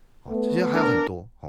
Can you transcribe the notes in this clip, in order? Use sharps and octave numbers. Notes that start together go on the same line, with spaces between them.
A3 B3
D4 A#4